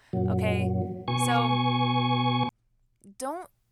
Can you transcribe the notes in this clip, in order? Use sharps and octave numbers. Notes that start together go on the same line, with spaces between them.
F#2 A#2 F#3
B2 G#5 C#6